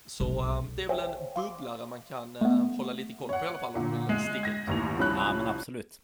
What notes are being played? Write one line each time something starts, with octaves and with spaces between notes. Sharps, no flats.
B1
C5 C#5 E5 G5 G#5
F5 C6 D6
A3 B3
C#5 F#5
A#2 D3
G#3
G#6 A#6
A1 D#2 F7
C2 F3 C#4 B5 F#6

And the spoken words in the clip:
Så eh, det är väl en bubblare man kan eh, hålla lite koll på i alla fall om man vill sticka ut. Ja men absolut.